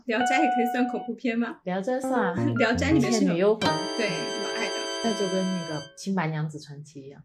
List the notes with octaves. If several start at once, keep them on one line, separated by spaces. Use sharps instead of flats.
F#5
C4
B4
A#2
F6
F2
C#3
F#4
D#4 E4 G4 A4 C#5 G5 G6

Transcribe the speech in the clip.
《聊斋》也可以算恐怖片吗？聊斋算啊，《聊斋》里面是倩女幽魂，对有爱的那就跟那个《新白娘子传奇》一样。